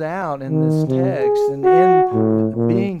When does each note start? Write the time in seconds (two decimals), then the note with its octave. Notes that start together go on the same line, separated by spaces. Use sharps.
0.49 D#3
0.87 C3
1.18 G#4
1.64 F#4
2.13 A2
2.55 A#2